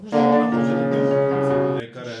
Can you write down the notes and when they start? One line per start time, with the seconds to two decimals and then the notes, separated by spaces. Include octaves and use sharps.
0.12 D3 A#3
0.32 D4
0.52 A#2 C#3
0.72 F3
0.92 G#3
1.11 C#4
1.31 C2
1.51 B2